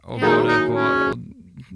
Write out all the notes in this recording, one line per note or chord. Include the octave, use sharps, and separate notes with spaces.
D#3 F#3 A#3 D#4 E4 G#4
D#4
C#4